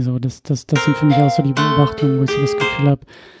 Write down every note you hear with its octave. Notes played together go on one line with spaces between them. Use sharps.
C4 A#4
F5
A3 F#5 C6
A4
G4 G#4
A#3 C5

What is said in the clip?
So, das, das, das sind für mich auch so die Beobachtungen, wo ich so das Gefühl habe,